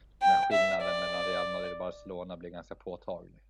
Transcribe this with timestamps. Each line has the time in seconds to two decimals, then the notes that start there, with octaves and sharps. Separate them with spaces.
0.22 G5
0.52 E5
0.82 D5